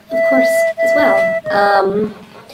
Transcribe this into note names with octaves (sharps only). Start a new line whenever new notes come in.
E5
E5
D#5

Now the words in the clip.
of course, as well. Um,